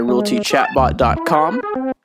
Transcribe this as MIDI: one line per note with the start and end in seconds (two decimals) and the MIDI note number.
0.08 0.43 56
0.50 0.63 68
0.64 0.75 81
0.77 0.94 38
1.01 1.16 38
1.16 1.31 64
1.34 1.61 71
1.63 1.74 68
1.75 1.92 60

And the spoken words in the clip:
RealtyChatbot.com.